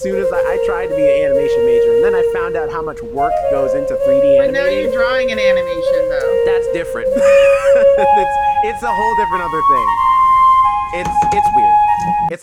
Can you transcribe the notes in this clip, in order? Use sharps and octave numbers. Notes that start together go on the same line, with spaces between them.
C5
A#4
C5
C5
A#4
C#5
A#4
F5
D#5
C#5
C5
C#5
C5
C#5
C5
A#4
C5
C5
C5
C#5
C5
A#4
C5
C5
C#5
G#5
A#5
C#6
C6
A#5
C6
G#5
G#5
A#5
G#5